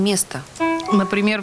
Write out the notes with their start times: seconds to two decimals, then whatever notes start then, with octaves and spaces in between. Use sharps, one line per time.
0.60 E4
0.83 F#5
0.88 G4 G5